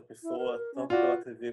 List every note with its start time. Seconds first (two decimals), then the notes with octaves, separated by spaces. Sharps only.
0.23 E4
0.38 A#4
0.74 C#4
0.90 F4 F#4 D5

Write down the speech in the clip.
pessoa, tanto pela TV